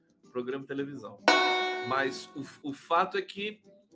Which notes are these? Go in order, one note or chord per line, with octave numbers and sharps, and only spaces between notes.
F#4